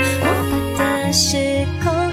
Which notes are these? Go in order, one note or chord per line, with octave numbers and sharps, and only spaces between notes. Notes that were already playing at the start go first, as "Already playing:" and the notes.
Already playing: C4 C5
D2 D3 G#3 D4
D3 G#3 D4